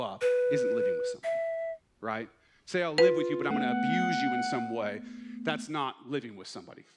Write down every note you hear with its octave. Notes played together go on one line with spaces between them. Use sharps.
B4
E5
F4 B4
A3 B3 F#5